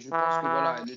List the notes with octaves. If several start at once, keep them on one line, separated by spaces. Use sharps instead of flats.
E3
E3